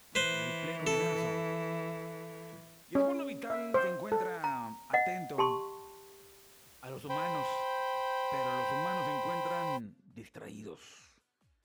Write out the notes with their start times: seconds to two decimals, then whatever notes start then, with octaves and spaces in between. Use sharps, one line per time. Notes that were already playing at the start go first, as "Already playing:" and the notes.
0.15 E3 B4 C5
0.87 A4
2.95 C#4
3.50 E5
3.74 C5
4.12 A4
4.44 A#5
4.94 D#5 F#5
5.38 G4 A5 C6 C#6
7.09 C5 G5 B5